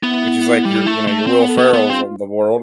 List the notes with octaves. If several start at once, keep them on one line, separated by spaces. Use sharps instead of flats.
B3 E4
G3
A3
A3
B3 C4
B3
A4
B3
B3 A4
C4 F4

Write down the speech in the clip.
which is like your you know your Will Ferrell's of the world.